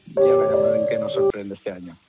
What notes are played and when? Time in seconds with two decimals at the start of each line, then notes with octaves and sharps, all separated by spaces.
0.17 G4 C#5
0.29 C#5
0.41 C#5
0.54 D5
1.15 G4